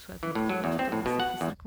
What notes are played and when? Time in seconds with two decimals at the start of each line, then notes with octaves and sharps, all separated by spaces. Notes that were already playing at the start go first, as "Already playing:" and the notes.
0.23 E3
0.35 A2
0.49 F#3
0.64 E2
0.79 C4
0.92 A2
1.06 B2
1.20 F#5
1.41 E2